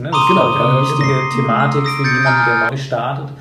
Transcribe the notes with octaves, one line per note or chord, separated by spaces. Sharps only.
A#5 C6 D6 D#6 D#7 G7
A#6 C7
E6
D#6 A#6 D7
G6 A6 C#7
G#5 A#5 F6